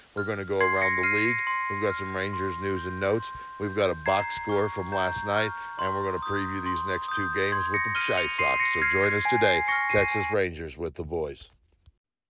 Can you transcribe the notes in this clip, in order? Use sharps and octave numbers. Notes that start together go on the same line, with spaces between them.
F6
C6 G#6 C7
A#6 C#7
F6 C7 D#7
A#6 C#7
C6
F6
C6
G6
C6
G6
A#5 G#6 C7
C#6 F6
A#5 G6
C#6 F6
C6
D#6 G6
C6
D#6 G6
C6 G#6
A#6 C#7
F6 D#7 G7
C#7 F7
C6 C7 D#7
A#6 C#7
F6 G#6 C7
G#6 C7
G#5 G#6 C7
G#6 C7
C#6 F6 A#6 C#7
C7 D#7
G#5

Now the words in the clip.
we're going to go around the league. We've got some Rangers news and notes. We've got a box score from last night, and we're going to preview these next two games with the ChiSox. So join us today, Texas Rangers with the boys.